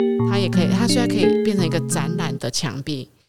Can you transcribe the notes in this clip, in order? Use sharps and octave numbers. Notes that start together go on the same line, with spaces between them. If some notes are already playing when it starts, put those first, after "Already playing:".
Already playing: A#3 G4
A#2
F#3
D4
A3 G#4
C3
E3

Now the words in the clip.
它也可以，它虽然可以变成一个展览的墙壁，